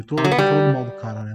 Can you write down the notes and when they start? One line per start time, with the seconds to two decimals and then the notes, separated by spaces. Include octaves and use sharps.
0.17 C3
0.24 F#3
0.31 B3
0.38 G3